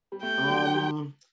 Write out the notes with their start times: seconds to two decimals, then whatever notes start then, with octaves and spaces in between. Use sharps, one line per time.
0.12 G3
0.22 A3 G5
0.44 G3
0.48 F#3
0.75 G3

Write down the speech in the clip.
Ähm,